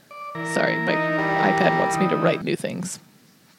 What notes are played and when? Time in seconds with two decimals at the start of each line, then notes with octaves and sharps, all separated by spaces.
0.11 D5
0.35 E3 A#4
0.90 D#4
1.18 G3
1.94 E3 D#4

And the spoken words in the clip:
sorry, my iPad wants me to write new things.